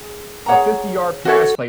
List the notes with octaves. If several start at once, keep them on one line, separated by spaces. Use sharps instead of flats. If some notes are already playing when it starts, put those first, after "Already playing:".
Already playing: G#4
G#4 C#5 F#5 A#5
F#4 A4 C#5